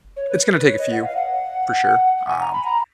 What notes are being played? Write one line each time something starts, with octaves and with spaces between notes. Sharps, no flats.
C#5
B4
B4
B4
C#5
D#5
F#5
F5
F#5
F#5
G#5
A#5
B5
A#5